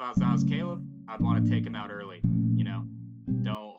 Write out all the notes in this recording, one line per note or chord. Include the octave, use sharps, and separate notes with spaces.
C#3 F#3 A3 C#4
A2 F3 A#3 D4
A#2 F3 A3 C#4
B2 G3 C4